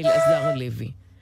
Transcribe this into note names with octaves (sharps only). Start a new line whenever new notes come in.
E5